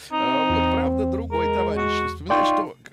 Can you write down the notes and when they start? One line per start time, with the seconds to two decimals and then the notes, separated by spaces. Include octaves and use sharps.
0.12 C4 D#4
0.50 E2
1.32 G#3 A#4
1.77 F#4
2.30 D#4 F4 D5 G5 C#6